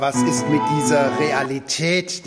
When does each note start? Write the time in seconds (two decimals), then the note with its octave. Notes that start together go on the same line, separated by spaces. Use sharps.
0.14 B2 B4
0.37 A2
0.60 A4
0.82 B2
1.06 A2 F#4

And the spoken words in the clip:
was ist mit dieser Realität